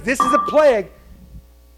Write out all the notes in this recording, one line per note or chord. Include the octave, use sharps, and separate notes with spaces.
D6